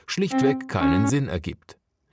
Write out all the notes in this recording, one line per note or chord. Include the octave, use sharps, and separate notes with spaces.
C4
C#4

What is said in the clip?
schlichtweg keinen Sinn ergibt.